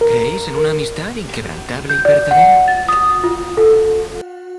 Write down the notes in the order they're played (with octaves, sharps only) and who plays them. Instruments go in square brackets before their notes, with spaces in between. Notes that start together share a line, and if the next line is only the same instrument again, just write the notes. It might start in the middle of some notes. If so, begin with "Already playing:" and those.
[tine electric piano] A#4
[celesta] G6
D5
F#5
A6
D#6
F4
A4